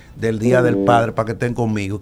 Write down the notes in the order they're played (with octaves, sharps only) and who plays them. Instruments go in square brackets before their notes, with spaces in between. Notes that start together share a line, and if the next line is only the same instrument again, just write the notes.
[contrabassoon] B2
F#3
F3
D#3
G2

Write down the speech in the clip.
del Día del Padre para que estén conmigo.